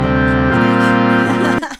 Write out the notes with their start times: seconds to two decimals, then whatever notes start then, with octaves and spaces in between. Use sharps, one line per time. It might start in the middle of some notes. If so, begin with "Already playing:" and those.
Already playing: D2 C3 G3
0.51 A#2 G3 C4 F4
1.27 A#2 G3 C4 F4